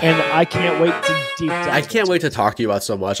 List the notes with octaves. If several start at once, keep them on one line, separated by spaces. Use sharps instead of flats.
B2 A3 D#4 A4 C#5
B2 D#3 F#3
B2 E3 A3 A#3 G4 D#5
C#5
F3